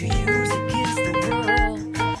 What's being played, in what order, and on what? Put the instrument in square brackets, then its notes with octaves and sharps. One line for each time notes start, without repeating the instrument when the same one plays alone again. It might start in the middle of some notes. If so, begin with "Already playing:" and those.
Already playing: [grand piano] G#2 D#3 A#3
[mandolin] G4
G#4
C5
A#4
C5
C5
A#4
G#4
A#4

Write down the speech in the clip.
you use against the world.